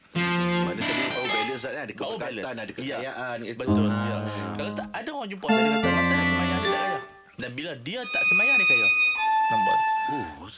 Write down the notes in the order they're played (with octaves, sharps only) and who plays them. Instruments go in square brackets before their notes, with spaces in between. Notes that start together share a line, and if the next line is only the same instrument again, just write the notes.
[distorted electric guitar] F3
D4 E4
G5
A4 G#5
[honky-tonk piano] G#2
[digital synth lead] A3 [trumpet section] F5 [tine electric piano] A5
[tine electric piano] F2 [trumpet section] C5 D5 [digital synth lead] B6
[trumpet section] A3 D4
[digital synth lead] G4 [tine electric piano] A6
[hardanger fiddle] D#6
A5